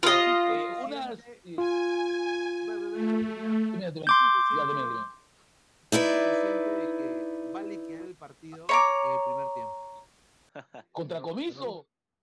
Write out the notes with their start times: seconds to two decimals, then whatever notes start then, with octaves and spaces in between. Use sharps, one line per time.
0.03 F4 D#5
1.58 F4 G#5
2.93 A3
4.07 C6 D6 G6
5.92 D#4 E4 B4 D5
8.69 C#5 A#5 D6